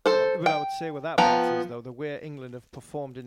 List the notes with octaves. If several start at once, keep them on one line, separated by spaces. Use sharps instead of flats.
A4 C5
G5
F3 B3 G5 A#5